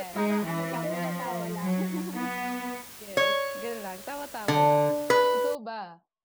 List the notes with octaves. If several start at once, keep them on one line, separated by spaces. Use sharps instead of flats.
G#3
E3
F3
F#3
B3
C#5
D3
B4